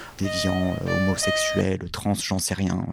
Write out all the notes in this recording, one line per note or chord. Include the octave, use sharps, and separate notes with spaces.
D#5
D5
D#5